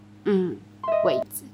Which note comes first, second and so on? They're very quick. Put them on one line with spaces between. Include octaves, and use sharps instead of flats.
C6 E5 D#5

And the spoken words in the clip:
嗯位置。